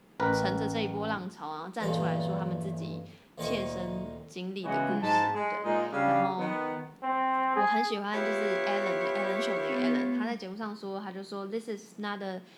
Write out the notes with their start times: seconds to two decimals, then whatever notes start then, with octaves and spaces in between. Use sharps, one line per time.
0.20 A1 A#4 B4
1.80 A1 E2 G2 A#2 C#3 A4
3.38 D2 A#2 D#3 A#3 D#5 C#6
4.64 C#3 E3 G#3 B3 F#4 C#5
5.02 G#2 D#4 A5
5.34 G#3
5.63 A#2 G#3 D#4
5.92 C#3 G3 D4 F5
6.38 D#3 B3
7.03 C4
7.56 G#4
8.13 B3 E4 F4 G4 C#5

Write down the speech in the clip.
乘着这一波浪潮，然后站出来说他们自己切身经历的故事。嗯、对，然后 我很喜欢就是 Ellen，就 Ellen Show 的那个 Ellen，、嗯、他在节目上说，他就说 This is not a